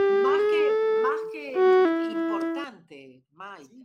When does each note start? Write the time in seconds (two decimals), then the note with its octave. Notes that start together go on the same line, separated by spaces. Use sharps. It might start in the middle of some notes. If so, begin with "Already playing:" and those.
Already playing: G4
0.39 G#4
0.69 A4
1.56 F#4
1.85 E4
2.14 E4